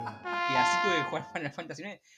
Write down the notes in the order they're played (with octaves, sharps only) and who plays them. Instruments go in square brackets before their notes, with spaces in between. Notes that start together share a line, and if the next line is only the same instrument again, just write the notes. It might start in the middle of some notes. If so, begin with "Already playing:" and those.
Already playing: [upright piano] G#5
[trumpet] F4
[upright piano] A5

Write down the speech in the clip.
y así tuve que jugar Final Fantasy IX,